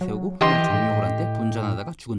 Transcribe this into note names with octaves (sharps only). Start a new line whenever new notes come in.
F#3
E3 G4 D#5 C6
A2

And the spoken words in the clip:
세우고 훗날 정묘호란 때 분전하다가 죽은